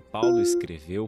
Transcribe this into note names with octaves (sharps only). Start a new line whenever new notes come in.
F4